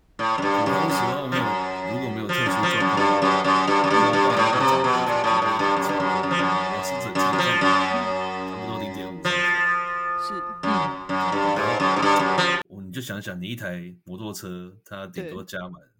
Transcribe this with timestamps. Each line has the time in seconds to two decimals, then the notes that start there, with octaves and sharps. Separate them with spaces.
0.19 A2
0.38 F#2
0.42 G2
0.66 F#2
0.89 F#2
1.32 F3
1.36 F#2
2.29 F3
2.46 F#2
2.63 F3
2.80 F#2
2.97 G2
3.22 F#2
3.44 F#2
3.67 G2
3.84 F#2
3.90 G2
4.13 G2
4.30 A#2
4.37 A2
4.53 B2
4.60 C3
4.84 B2
5.06 A#2
5.24 A2
5.42 A2
5.59 G2
5.77 F#2
5.89 G2
6.00 F#2
6.23 F#2
6.31 F3
6.39 F#2
7.15 F#2
7.33 F#2
7.38 F3
7.61 F#2
9.25 F3
10.63 F#2
11.09 F#2
11.32 G2
11.56 G#2
11.80 F#2
11.96 G#2
12.02 G2
12.19 F#2
12.38 F3